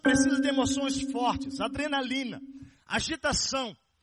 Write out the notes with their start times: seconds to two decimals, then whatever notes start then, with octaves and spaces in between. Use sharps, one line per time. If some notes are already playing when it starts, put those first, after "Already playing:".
0.05 C4 C#4 G6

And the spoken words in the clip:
precisa de emoções fortes, adrenalina, agitação.